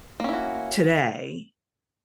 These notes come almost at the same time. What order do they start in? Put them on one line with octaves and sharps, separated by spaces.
A#3 C#4 E4 F#4